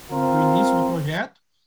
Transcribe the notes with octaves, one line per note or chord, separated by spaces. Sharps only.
C4 F4 A#4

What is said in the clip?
do início do projeto,